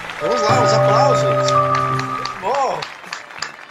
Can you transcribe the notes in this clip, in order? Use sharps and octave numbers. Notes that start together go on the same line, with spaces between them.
D5 D#6
C3
D6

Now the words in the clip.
Vamos lá, os aplausos. Bom,